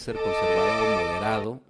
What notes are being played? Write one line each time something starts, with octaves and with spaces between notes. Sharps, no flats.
A4 D#5 D6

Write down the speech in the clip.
ser conservador, moderado,